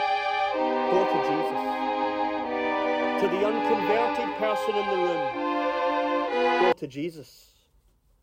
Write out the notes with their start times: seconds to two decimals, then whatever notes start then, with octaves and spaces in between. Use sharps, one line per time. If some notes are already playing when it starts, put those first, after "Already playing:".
Already playing: G#4 D5 G5
0.56 B3 D#4 G4 C5
1.51 C4 D#4 G#4
2.47 B3 D#4 G4 B4 D5
3.43 D4 G#4 B4
4.38 G#4 C5 G5
5.34 D4 F4 C5
6.30 B3 F4 G#4 B4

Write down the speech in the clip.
Go to Jesus. To the unconverted person in the room, go to Jesus.